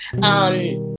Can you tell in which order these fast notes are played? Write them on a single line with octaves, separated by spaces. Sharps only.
B2 G3 D#3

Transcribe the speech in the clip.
Um,